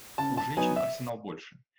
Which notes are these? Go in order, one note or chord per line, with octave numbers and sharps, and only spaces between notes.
C#3 A5
A5
F#3 B3 D#4 G#5
E5